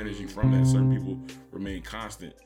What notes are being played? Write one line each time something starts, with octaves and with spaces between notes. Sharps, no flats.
C3